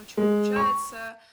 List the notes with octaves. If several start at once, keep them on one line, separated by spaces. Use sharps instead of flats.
G#3
C#6